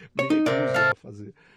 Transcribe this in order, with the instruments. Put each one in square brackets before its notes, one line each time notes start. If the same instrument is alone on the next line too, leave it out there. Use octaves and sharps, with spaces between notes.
[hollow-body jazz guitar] C#5
D#4
[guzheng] C3 [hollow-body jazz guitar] A#4 D5
[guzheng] A4 F5